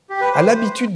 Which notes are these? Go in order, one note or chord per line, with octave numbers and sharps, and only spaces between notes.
G4
B4
C5